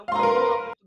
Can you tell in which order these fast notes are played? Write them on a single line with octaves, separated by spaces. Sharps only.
F5 C6 A#5 B4 A#4